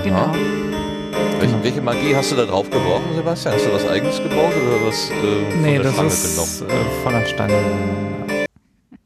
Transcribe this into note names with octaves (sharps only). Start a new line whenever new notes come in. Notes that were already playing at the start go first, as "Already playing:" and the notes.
Already playing: D#2 D3 G3 D4
D#2 D3 G#3 D4
D#4
D#2 D3 F3 G#3 D#4
F2 D3 G3 G4
G#4
G4
C2 C3 D#3 D#4
G#2 D#3 G#3 D4
D4
C4
D#2 D3 G3 D4
G#4
G#4
A#4
D#2 D3 G3 A#4
A#4
D#2 D#3 G3
D2 C3 F3 C5
D5
G2 F3 G#3 C5
D3 G3 D5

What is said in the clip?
genau. Welche, Genau. welche Magie hast du da drauf geworfen, Sebastian? Hast du was eigenes gebaut oder was äh, von Nee, der das Stange ist genommen? Äh, von der Stange genommen, ja.